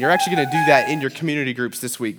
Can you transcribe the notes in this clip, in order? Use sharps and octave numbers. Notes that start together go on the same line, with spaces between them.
G5
G#5
G5
F#5
G#5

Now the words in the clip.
You're actually going to do that in your community groups this week.